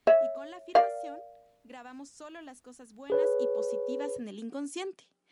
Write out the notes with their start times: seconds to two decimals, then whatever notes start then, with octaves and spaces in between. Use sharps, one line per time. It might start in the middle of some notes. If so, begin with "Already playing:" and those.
0.07 C#5 E5
0.75 A#4 D5 F5
3.10 G#4 B4 C#5